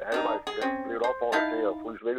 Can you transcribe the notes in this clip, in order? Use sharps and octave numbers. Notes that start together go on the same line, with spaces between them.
D#3 D4 D#4
G#4
C4 C#4
C5
D#4 E4 F5 A5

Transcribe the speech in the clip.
halvvejs blevet opfordret til at fryse